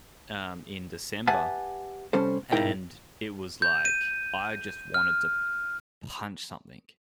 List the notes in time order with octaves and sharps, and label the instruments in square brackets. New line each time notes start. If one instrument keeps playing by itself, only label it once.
[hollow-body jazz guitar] G4 B4 E5 F#5 G#5 A5
C2 G3 C#4 A4 C5
B1 G#2 D#4 E4 A#4 G5
[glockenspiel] G6
D#7
F6